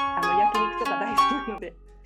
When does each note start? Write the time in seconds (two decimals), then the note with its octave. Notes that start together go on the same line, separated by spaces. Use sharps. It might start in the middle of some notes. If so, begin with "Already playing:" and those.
Already playing: C#4 C#6
0.23 G#4
0.54 F4
0.85 C#4
1.17 G4 C#6